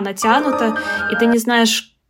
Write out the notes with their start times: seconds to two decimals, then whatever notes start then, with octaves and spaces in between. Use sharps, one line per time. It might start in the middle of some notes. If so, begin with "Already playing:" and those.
0.22 D6
0.30 C5
0.41 D#4
0.52 D4 D#6
0.76 G6
0.84 G#3
0.94 G6
0.98 F6
1.15 A#3